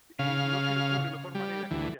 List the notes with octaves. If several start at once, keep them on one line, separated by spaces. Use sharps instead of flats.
C#3 F5
G3
D2 E3